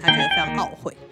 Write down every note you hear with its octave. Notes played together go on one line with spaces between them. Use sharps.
D#3 A#3 G5
G#5
G5
D#3 A#3